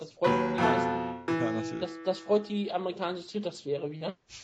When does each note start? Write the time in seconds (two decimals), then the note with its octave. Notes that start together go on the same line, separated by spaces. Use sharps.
0.24 D#2 F#3 B4
0.58 F2 B2 A4
1.28 E3